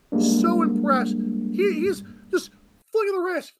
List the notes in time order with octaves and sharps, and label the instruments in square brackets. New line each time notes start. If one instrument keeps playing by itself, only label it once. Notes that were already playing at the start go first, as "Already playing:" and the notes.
[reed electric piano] G3 G#3 A#3 D4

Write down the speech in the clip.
so impressed. He, he's just flicking the wrist.